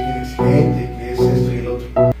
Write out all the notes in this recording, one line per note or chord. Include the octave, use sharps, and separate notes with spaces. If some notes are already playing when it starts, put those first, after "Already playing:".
Already playing: F#5
B2 F#3
B2 F#3
B2 E5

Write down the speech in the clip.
es bien exigente, que es esto y el otro.